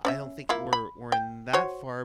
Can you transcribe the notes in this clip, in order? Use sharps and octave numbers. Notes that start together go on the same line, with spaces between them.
C#4 D5 E5
A#3 E4 F4
B5
G5
F#4 C5 C#5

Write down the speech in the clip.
I don't think we're we're in that far,